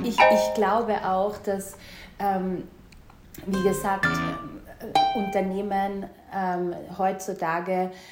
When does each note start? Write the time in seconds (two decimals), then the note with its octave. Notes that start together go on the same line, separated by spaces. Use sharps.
0.18 C5 D#5 G5 G#5 A#5 B5
3.53 G#1 C5
4.03 E2 C#3 D5 F6 A6
4.95 G5